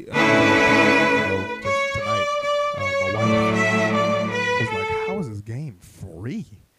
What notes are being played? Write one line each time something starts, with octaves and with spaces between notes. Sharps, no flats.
D3 A3 C#4 E4 B4
C#5
D5
D5
C#5
A2 F#3 A3 D5
E5
D5
B4
A4